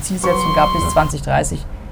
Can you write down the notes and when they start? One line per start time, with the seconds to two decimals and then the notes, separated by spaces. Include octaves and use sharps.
0.23 F#3 B4 C6 C#6